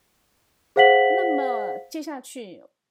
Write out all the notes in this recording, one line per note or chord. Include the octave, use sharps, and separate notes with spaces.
G#4 C5 F5 F#5 B6 F#7